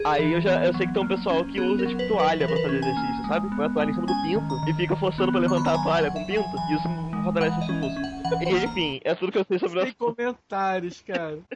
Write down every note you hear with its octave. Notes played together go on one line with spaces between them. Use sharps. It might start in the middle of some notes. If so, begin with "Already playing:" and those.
Already playing: G#4
E3
B3
F#3
A#3
C#4
B3 G#4
A#4
F#3
B4
F#3
B4
E3 B4
A#4
B4
C#4
G#5
A#3
G#3
B3
G#3
C#4 G#5
D#3
A#5
D#3
D#3
B3
D#3 C#6
B5
A#5
F#3 G#5
F#5
F#3
E5
F#3
G#5
E3 G#5
E3
G#3
E3 F#5
D#5
C#4
E5
C#4
F#5
E3 F#5
F#5
A#3
A#5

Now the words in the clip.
Aí eu já eu sei que tem um pessoal que usa tipo toalha pra fazer exercício, sabe? Põe a toalha em cima do pinto e fica forçando pra levantar a toalha com o pinto. E isso fortalece esse músculo. E enfim, é tudo que eu sei sobre o Sem comentários, cara.